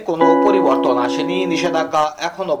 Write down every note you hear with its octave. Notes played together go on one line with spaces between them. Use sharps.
C#4 F4 B4 G#5 B5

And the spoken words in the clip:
কোনো পরিবর্তন আসেনি নিষেধাজ্ঞা এখনও